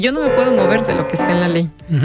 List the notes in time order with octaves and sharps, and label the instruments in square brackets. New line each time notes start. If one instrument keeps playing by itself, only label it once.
[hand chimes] B4
[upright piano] F1 [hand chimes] C5
[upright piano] D#2 C#3
F#2
D#3 F#3 B3 D4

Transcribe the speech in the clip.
yo no me puedo mover de lo que está en la ley